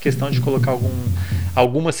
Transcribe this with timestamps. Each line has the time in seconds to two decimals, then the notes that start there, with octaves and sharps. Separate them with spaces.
0.07 C3
0.32 B2
0.57 A#2
0.81 F#2
1.07 F2
1.32 F2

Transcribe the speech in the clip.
questão de colocar algum, algumas